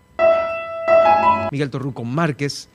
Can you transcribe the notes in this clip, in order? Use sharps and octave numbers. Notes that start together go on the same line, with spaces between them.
E5
E5
G#5
B5